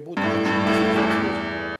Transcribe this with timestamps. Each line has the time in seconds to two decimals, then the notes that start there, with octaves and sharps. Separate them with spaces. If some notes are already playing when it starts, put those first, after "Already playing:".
0.17 G2
0.23 A2
0.45 G2
0.67 A2
0.82 A2
0.96 E2
1.10 E2